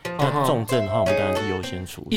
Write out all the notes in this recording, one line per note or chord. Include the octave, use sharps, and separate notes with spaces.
F3
D3 D#3
C5 E5
C#4 D#4 G#4
F#4 A4
C4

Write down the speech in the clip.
那重症的话，我们当然是优先处理。